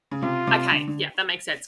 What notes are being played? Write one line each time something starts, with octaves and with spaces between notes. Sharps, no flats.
C#3
C3 F4
C3
D3
D3